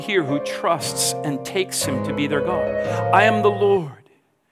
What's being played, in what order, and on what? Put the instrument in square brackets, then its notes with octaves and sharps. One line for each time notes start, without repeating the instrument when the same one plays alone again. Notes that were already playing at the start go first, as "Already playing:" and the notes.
Already playing: [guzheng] E3 G#3 C#4 F4 [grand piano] C#5
[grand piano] C5 D5
[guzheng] C3 F3 A#3
[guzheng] G#2 E3 G#3 [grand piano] B4 C#5
[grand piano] A4 B4
B4 C#5
C#5 D#5
C#5 D#5
[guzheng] A2 F3 A#3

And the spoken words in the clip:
here who trusts and takes him to be their God. I am the Lord,